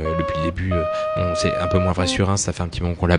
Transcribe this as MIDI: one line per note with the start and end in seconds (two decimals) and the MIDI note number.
0.05 0.50 73
0.71 1.90 75
1.98 2.16 60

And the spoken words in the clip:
depuis le début. on c'est un peu moins vrai sur un, ça fait un petit moment qu'on l'a